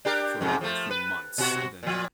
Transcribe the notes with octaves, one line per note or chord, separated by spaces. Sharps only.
D4 G4 A#4
F2 G#2 C3
F3 A3
B4
B2 F#4
A#2 F3